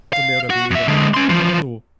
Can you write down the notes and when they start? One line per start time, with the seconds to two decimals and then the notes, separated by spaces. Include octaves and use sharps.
0.13 F5
0.50 F#4
0.71 F2 E5
0.88 D3 G#3
1.14 C#4 C6
1.29 E3 F3